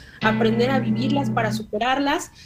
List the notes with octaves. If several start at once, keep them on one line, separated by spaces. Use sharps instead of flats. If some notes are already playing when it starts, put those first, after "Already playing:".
B1 A3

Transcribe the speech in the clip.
aprender a vivirlas para superarlas